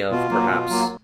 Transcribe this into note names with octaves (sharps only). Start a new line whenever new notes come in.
B2 F4
F#3 A#3
B2
F#3 A#3